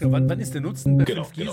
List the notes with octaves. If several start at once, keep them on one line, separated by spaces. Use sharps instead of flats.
C3
C#3